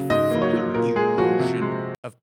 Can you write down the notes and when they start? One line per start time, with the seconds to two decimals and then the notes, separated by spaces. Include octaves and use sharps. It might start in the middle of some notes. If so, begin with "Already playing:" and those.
Already playing: C#3 F#3
0.10 G#2 D#5
0.31 A#3
0.42 C#5
0.53 F#3
0.74 A#2 A#4
0.96 G#3 G#4
1.18 F3 F#4
1.39 C3
1.61 G#3